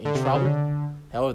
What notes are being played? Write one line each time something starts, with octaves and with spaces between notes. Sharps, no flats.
D3
C3
C3
C#3
D3